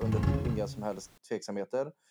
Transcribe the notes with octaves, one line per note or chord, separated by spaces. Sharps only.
A2
F2
C#3
E2
C#3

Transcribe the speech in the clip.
under inga som helst tveksamheter.